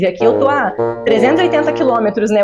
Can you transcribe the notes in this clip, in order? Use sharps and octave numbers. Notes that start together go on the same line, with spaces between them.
A#2
G#2
A#2
C#3
B2
A#2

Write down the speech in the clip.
E aqui eu tô a 380 quilômetros, né?